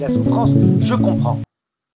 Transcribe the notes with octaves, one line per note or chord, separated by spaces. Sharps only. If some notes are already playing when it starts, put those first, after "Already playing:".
Already playing: D#3
B3
A2
B2 C#4
A2 C#3
A2
G#2 F#3
A3
A2 C#4
C#3